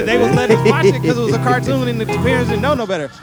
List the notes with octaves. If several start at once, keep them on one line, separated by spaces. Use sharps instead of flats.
F4
G4
G#4
C2 C3 E3 A#4
C2 C3 E3
F2 C3 E3 G#4
A#4
G#4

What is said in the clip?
But they was letting us watch it because it was a cartoon, and the parents didn't know no better.